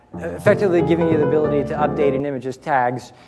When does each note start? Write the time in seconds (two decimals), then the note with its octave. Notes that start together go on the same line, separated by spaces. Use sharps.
0.14 F2
0.46 C3 F3 A3
0.78 F2 G#4
1.01 B4
1.11 C3 F3 A3
1.22 B4
1.44 D2 D5
1.77 D3 F3 G#3 C4
2.01 C5